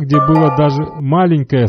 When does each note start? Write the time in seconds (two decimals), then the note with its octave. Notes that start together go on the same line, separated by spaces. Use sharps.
0.13 C5 D#5 D6
0.35 B4 F5 G#5 A5